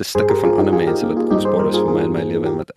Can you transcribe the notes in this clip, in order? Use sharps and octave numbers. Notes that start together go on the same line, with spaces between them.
G2 G#4 C5
G4 A#4
G2 F4 G#4
D#4 G4
G3 F4 G#4
G4 A#4
A#3
F4 G#4
G2 D#4 G4
G#4 C5
G3 G4 A#4
F4 G#4
G2 F4 G#4
A#3
G4 A#4